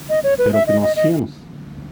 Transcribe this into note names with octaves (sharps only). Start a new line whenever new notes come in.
D#5
C#5
B4
E5
D#5
D#5
D#5